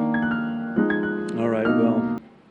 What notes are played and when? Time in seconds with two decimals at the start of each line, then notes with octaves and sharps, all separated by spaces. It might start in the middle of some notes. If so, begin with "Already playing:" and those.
Already playing: D#3 A#3 D4
0.14 G#6
0.22 F#6
0.31 F6
0.76 F3 G#3 D#4 F#6
0.90 G#6
1.03 F#6
1.65 B2 A#3 D#4 F6